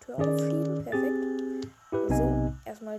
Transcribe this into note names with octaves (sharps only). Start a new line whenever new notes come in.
D#3 C#4 G#4 D5
C4 G4 G#4 A6
E4 G4 B4
B1 C3 B3 D#4 D#5 G#5